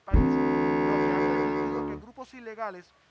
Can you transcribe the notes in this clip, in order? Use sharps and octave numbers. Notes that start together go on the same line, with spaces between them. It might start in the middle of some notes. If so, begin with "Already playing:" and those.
D2 E3 C4